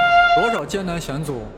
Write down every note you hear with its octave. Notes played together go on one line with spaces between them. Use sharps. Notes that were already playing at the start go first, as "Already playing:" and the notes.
Already playing: F5